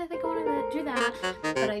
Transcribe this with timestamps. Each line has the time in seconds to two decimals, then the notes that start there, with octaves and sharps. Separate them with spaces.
0.13 C5
0.24 A#4
0.35 A4
0.46 A#4
0.57 C5
0.96 C4
1.00 A#3
1.23 F#3
1.44 D#3
1.56 C3